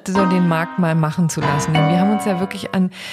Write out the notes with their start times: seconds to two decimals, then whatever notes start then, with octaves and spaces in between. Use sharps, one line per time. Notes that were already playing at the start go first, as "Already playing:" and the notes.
0.15 C4 D#4 A#5 D#6
1.41 C2 F#2 B5
1.75 G2 C#4 D5 F#5